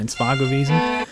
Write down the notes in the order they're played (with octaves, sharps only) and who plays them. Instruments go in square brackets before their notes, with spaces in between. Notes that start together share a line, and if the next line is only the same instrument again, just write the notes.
[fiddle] F5 F6
A3 B3